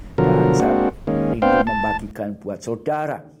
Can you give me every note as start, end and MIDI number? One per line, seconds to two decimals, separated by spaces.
0.18 0.60 47
0.18 0.60 50
0.18 0.60 53
0.18 0.60 54
0.18 0.60 70
0.60 0.89 56
0.60 0.89 58
0.60 0.89 60
0.60 0.89 62
0.60 0.89 66
1.07 1.33 51
1.07 1.33 56
1.07 1.33 58
1.07 1.33 61
1.42 1.61 59
1.42 1.61 60
1.42 1.61 62
1.42 1.61 72
1.42 1.61 77
1.42 1.61 79
1.67 1.97 81